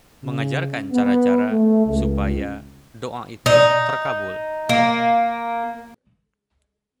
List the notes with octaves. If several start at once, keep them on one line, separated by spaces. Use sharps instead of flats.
C#3
B3
A3
C#2
D#4
A#3